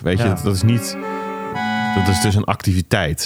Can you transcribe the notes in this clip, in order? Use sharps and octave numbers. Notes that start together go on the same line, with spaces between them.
D3
G3 C#4
A4
A2 F#5 G#5 B5